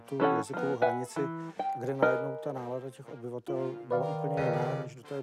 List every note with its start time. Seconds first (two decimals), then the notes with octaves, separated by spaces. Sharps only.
0.20 E3 C#4 A4 F#5
0.53 F3 B3
0.82 B4 E5 F#5 G#5
1.16 E3
1.59 G5
2.02 A#4 B4 D#5 G#5
3.48 F4
3.91 D#3 B4 D5 F5
4.37 F2 C#3 D#6